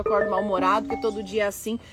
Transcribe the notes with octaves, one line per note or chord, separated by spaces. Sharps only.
A4
D#5
D#5
C#4
G5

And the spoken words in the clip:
acordo mal-humorado, porque todo dia é assim.